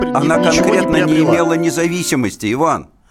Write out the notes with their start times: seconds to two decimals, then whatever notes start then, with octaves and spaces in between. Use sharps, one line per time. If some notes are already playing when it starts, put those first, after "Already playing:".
Already playing: B3
0.34 B3 D4
0.57 C4 E4
1.27 D4 F4